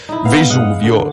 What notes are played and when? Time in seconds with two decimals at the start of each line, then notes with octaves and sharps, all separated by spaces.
0.09 D#4 E4
0.25 B3 F5
0.50 G2 G#3 F5 F#5 D#6
0.84 D3